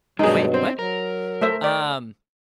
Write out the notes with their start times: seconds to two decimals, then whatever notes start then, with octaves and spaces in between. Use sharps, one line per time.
0.19 G2 B2 F#3 G#3 D4 D#4 G#4
0.54 C4 C5
0.79 F#3 A#4
1.41 A3 C5 E5
1.64 D5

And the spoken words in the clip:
wait, what? Um,